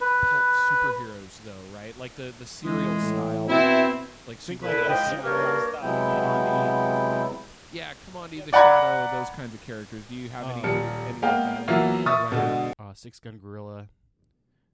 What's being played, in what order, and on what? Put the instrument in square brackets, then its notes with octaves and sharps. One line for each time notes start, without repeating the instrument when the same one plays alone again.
[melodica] B4
[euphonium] F2 [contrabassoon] E3 [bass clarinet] G#3
[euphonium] A2
[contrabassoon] B2 [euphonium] B3 [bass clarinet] C4 [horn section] E4
[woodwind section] F2 A#2 E4 B4
G#2 F3 G#3 D#5 G5
G2 A#3 G4 A#4 C#5 F6
[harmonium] C3 F#3 G#3 B3 E4 G5
[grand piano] D5 F#5 A#5 B5 G#6
[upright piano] D#1 F3 G3 C#7
G#3 A#3 B3 F5 G5
E3 F#3 A#3 B3 E4 F4
E5 C#6 D#6 A6
B2 D3 G#3